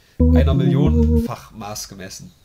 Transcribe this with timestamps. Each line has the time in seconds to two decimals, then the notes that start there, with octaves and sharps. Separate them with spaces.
0.20 D#2 B3
0.53 C#3 F3
0.86 D#2 A#3